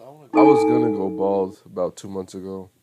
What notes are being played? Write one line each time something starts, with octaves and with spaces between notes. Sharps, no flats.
D#4 A4 G#5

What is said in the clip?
I want I was gonna go bald about two months ago.